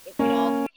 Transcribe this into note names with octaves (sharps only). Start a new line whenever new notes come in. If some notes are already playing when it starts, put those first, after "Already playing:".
A#3 C#4